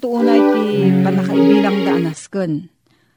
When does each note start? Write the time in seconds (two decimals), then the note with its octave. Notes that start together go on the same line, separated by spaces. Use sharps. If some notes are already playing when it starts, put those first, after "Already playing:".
0.14 D4 G4 B4
0.71 C#3 F#3
1.26 C#4 G#4 A#4